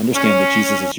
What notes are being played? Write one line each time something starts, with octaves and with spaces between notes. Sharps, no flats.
C#4